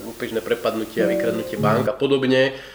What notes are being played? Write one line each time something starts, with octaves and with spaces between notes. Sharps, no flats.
F#3 E4 F#4 D5
C5
A2 D3 A3 G#4